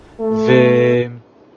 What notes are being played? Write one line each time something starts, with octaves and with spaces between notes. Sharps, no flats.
A3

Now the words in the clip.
ו...